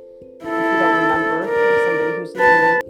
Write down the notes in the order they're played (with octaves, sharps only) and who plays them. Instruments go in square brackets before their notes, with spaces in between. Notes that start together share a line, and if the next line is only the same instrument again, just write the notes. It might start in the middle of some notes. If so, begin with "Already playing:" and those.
[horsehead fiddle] E4 A4
A#4 D5
B4 A5